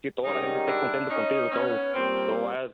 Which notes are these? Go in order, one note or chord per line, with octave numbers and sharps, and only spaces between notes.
G#2 D#3 G3 C#4 D#4
D4 E4
C#4 D#4
B3 C#4
A#2 G3 C4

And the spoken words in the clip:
que toda la gente esté contento contigo, todo, todo vaya